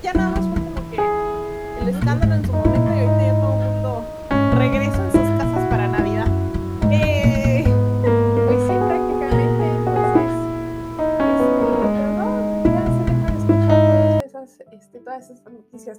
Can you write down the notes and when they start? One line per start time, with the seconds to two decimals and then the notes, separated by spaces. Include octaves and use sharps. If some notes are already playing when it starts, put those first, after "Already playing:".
0.15 F#3 E4
0.36 F#3
0.56 E3
0.77 E3
0.98 G#4
1.81 F#3
2.01 A#2
2.22 G#2
2.44 F#2
2.53 D#4
2.65 G#2 E4
2.75 A#2
2.86 G#2
3.06 D#4
4.31 G#2 C#4
4.52 A#2
4.72 G#2
4.94 F#2
5.14 G#2 E4
5.43 A#2
5.56 F#4
5.71 A#2
5.98 G#2 E4
6.26 F#2
6.54 F#2
6.81 G#2 D#4
7.02 F#2
7.23 A#2
7.35 G#2
7.44 A#2
7.65 G#2 B3
8.07 A#3
8.37 A#3
8.48 B3
8.69 F#4
8.81 G#4
8.90 F#4
9.11 G#4
9.31 A#2 A#4
9.59 G#4
9.87 F#4
9.96 G#4
10.04 F#4
10.15 E4
10.99 D#4
11.20 C#4
11.40 B3
11.61 A#3
11.72 A#3
11.82 G#3
12.23 D#4
12.65 A#2 E4
12.86 B2
13.07 B2
13.28 G#2
13.49 E4
13.70 D#4